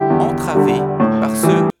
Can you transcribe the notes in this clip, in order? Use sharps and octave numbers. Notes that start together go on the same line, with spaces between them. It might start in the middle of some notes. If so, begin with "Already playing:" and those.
Already playing: D3 G3 E4 G4
E2
D3 G3
A2
E3 G3